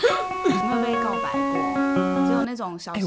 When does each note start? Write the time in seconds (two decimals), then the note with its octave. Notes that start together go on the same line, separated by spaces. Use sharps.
0.10 F#4
0.31 F#4
0.52 F#4
0.72 A#3
0.93 C#5
1.13 C#5
1.34 C#4
1.55 F#4
1.76 C#4
1.96 F#3
2.16 C#4